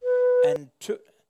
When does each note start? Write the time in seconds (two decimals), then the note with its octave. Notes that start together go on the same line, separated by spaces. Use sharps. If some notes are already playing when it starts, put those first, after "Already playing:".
0.03 B4